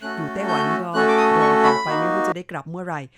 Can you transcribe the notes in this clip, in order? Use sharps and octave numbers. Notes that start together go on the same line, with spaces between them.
A3 C#4 F#4 A4 F#6
G6
A3 C#4 F#4 A4 F#6
D6
D#6
C#6
B5
A#3 D#4 F#4